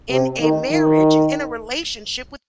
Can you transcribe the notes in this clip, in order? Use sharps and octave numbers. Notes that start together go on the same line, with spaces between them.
C3
D#3
D#3